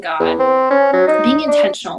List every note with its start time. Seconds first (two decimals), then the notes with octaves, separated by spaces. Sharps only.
0.20 E2
0.39 C4
0.71 C#4
0.93 F#3
1.08 D#4
1.48 D4